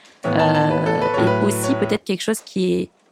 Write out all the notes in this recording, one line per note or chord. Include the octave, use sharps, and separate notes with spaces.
A2 E3 B3 C#5
A5
A5
B4
A4
B4
A2 F#3 A3 C#5
B4
C#5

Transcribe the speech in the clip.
Euh, et aussi peut-être quelque chose qui est